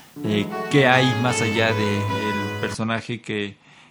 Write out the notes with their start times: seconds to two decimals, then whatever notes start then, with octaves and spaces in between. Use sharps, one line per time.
0.16 D3
0.24 E3
0.32 F#3
0.41 G#3
0.50 A3 F#4
0.70 B2
0.90 A2 G#4
1.10 F#2
1.29 G#2 A4
1.48 F#2
1.69 G#2 B4
1.89 G#2
2.08 F#2 B4
2.35 G#2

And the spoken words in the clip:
eh, qué hay más allá del personaje que,